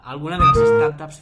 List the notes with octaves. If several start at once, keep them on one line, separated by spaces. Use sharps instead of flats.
C3 D#6
A2 A#4